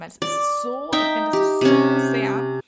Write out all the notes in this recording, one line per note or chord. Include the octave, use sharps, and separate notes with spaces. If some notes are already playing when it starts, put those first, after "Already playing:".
D5
D#4 E5 G5
G4
C3 C#4